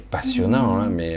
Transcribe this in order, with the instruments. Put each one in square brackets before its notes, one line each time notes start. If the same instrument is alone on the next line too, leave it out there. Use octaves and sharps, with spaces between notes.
[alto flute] C4
B3
A#3